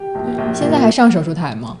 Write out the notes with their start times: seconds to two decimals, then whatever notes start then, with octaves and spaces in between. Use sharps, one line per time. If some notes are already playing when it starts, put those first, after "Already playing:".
Already playing: G4
0.15 A#1
0.38 A#1
0.61 A#2